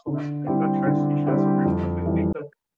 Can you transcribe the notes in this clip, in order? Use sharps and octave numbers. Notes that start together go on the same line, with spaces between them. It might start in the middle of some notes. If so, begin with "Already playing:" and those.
D3
G3 C4 E4 G4
D3
G3 C4 E4 G4
F2
E3 G3